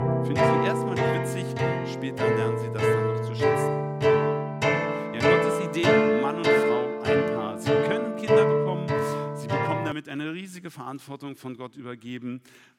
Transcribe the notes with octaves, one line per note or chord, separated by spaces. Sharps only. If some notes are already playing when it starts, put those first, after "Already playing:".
Already playing: C3 E3 A#3 E4 G4
C3 E3 A#3 E4 G4
C3 F3 A#3
C3 F3 A#3
A#2 A3 E4 A4 C5
A#2 A3 E4 A4 C5
D3 A3 E4 G4
D3 A3 E4 G4
E3 A3 D4 A4 C5
E3 A3 D4 A4 C5
A3 D4 F4 C5
A3 D4 F4 C5
F3 A3 D4
F3 A3 D4
D3 A3 E4
D3 A3 E4
A#2 G3 A#3 F4 C5